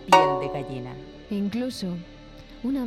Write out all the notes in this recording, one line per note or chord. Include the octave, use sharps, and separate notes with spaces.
D3 F#4 C#5 A#5